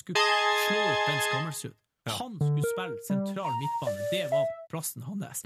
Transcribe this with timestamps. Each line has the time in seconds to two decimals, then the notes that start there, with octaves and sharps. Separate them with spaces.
0.15 G#4 D#5 A5 C6 G#6
2.41 D3
2.64 A#4
3.10 G3
3.45 A#5
3.87 D5
4.32 E5